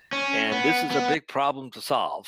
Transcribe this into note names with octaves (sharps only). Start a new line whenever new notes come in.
C#4
B3
B3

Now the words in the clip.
And this is a big problem to solve.